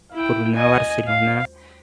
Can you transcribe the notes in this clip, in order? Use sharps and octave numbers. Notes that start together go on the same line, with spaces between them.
E4 G5
D#5 G#5
F5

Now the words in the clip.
por una Barcelona